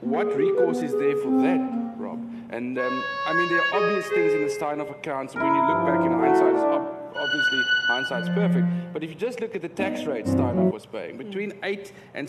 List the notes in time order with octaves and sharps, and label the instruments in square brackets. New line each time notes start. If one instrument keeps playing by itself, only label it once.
[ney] A#3
G#4
G4
B4
B3
G#4
C4
A#3
[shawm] C#5
[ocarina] G#4 [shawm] D#5
[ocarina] G#4 [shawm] C5
[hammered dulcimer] E4 A#4
[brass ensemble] G2 F3
A3 F#4
D4
[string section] F#6
F3
[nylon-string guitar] B3 D#4
G2 B2 E3 C4 D4
F#3 A#3 E4